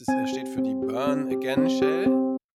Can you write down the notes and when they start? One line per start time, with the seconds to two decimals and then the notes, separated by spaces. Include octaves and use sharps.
0.08 C4 G#5
0.33 G4
0.58 C4
0.82 G4
1.07 C4
1.32 G4
1.57 C4
1.82 G4
2.06 C4